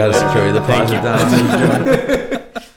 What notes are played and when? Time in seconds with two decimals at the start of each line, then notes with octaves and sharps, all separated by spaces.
0.12 D3 F#3 D4 D#4 D#6
0.61 E4 G#4
1.18 B3